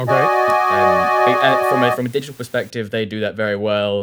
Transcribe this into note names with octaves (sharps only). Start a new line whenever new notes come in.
F#4 D5 D#5 G#5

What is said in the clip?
Okay. Um, but, uh, from a from a digital perspective, they do that very well.